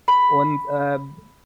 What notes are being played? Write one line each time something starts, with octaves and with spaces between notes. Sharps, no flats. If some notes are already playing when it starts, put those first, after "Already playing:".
B5